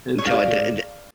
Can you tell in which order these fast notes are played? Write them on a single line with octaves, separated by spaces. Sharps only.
C#5 G#4 F5 D5